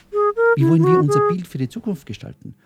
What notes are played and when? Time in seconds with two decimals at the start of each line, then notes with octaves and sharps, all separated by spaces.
0.13 G#4
0.36 A#4
0.60 E4
0.79 E4
0.84 F#4
1.08 G#4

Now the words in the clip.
Wie wollen wir unser Bild für die Zukunft gestalten?